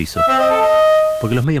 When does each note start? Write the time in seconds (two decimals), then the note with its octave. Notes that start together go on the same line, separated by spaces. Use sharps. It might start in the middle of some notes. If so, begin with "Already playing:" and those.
0.17 E5
0.28 C4
0.39 D#5
0.50 A4
0.61 D#5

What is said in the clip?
hizo? Porque los medios